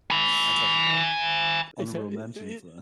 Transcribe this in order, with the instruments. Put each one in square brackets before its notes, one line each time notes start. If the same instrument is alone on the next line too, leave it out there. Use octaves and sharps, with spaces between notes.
[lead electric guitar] G#5 B5